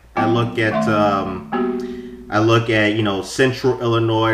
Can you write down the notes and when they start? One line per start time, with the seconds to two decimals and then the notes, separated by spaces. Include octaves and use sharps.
0.17 F#3 B3 C4 F4 G5
0.71 D#3 A3 E5 C6
1.52 G3 A#3 B3 F#4 G4